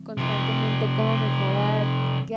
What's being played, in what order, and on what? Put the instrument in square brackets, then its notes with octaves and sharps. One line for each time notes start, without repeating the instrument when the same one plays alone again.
[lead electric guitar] C3 F3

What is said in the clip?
constantemente cómo mejorar, qué